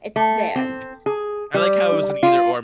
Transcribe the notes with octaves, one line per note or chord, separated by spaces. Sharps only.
A3
C4
G#4
G3
F4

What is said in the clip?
it's there. I like how it was an either or.